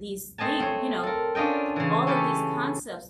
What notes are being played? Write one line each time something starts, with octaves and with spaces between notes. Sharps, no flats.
A3 C4 D#5 G#5 A5
C4 C#5
A4 A#4
C#4 D4 F4 D#5 G5
C#3 E3
C#4 E4 G4 A4 B4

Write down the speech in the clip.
these things, you know, all of these concepts